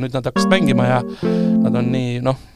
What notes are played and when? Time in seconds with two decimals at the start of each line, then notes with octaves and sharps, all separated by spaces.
0.36 G3 A#3 C#5
1.23 F3 A3 C4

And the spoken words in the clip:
nüüd nad hakkasid mängima ja nad on nii noh,